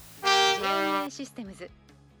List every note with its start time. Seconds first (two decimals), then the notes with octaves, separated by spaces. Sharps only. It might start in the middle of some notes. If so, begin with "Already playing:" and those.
0.23 A#3 G4
0.60 G3